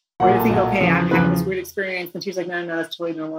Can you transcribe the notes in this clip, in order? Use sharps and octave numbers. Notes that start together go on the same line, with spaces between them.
B1 A#2 F#3 F#4 F#5
G#4 G#5
A4 A5
B1 A#2 F#3
E2 C#3 F3
E2 C#3 F3 B4 B5